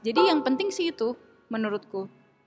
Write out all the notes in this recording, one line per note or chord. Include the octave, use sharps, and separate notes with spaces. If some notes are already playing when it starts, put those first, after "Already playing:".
G4 B4 C5 A5 C6 E6